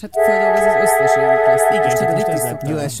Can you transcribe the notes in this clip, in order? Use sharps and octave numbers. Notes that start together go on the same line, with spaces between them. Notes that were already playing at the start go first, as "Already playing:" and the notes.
G#4 A4 E5 F#5